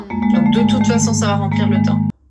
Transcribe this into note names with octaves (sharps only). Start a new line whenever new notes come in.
F2 G#3 A#3
G#3 A#3
D3 F3 G#3 A#3
A3
G#2 G#3
D#3 A3
G#2
D#3
G#2 G#3 A#3
D#3 G#3